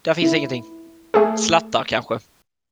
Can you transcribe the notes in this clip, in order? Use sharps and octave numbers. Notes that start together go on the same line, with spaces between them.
E4
A3 G#4 A4